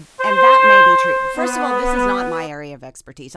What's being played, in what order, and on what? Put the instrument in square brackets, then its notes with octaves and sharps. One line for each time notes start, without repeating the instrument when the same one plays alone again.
[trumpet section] C5
B3